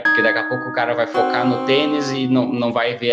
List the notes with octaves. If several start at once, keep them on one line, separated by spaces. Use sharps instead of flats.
D#4 G#6
C4 F#4 F#5